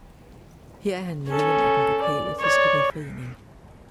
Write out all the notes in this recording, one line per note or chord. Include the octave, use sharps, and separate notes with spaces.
C#4 A4
D5
C#5 D5